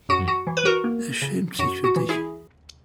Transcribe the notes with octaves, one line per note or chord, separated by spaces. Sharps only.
F#2 F#4
F#4
E3
B4
F#4 A#4
A#3
C#3
F#2 F#4
F#4
E3
E4 G#4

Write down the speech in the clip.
Er schämt sich für dich.